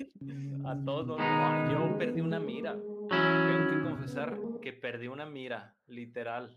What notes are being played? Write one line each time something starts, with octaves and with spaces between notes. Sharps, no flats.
C#3
C#3
B2
D#3 G#3 B3 D#4
C#3
F#3
G#3
B3
E3
G#3
A#3
G#3
E3 F#3 C#4 E4
D#3
D#3
B2
C#3
B3
A#3
G#3
A#3